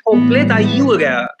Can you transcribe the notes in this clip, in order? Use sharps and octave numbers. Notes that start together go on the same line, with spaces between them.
A2 E3 G3 B3
B3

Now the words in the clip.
complet aiurea